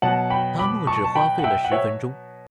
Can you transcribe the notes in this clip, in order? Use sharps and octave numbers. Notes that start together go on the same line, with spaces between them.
B2 F#3 F#5 A5
G5 B5
B5 D6
A5 C#6
A5
G5 B5
F#5
E5 G5
F#5
C#5 E5